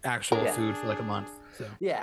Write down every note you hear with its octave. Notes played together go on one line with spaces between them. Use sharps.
D4 G#4 A#4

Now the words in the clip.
actual Yeah. food for like a month. So yeah,